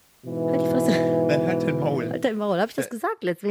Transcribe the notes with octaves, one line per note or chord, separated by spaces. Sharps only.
G#2 B2 E3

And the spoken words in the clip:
Halt die Fresse. Nein, halt dein Maul. Halt dein Maul. Habe ich das gesagt letztes Mal?